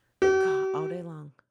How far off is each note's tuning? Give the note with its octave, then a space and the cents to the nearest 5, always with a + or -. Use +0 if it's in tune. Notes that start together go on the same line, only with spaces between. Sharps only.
G4 -45